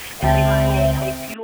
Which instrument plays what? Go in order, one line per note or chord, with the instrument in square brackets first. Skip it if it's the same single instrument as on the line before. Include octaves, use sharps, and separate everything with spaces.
[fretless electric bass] C#2 [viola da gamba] C4 [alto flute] E5 [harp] G5 A5